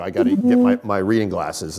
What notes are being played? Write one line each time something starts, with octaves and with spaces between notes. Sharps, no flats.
F4
B3
D4
G3
B3